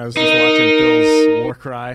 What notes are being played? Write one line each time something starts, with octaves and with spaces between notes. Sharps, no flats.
D#4 A#4